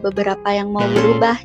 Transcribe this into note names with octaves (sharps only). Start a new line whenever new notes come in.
G#4
A#2 B4 D5 E5
C#4 G#4 A4 C#5 C6